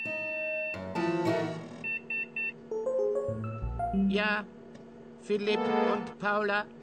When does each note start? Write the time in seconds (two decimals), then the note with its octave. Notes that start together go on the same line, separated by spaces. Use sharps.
0.05 D#4
0.74 F#2
0.95 E3 F3 A5
1.25 D#4 E4 F#4 G4 A4 A#4
2.71 A4
2.86 C5
2.99 G#4
3.15 C#5
3.28 A2
3.44 E6
3.62 A#1
3.79 F5
3.93 G3
5.44 G#3 A#3 B3 A4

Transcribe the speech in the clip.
Ja, Philipp und Paula